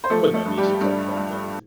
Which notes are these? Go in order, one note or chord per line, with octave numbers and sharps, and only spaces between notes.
C5
F3 A3 A4
A3 A4
G2
G3 G4
G2 D4
G2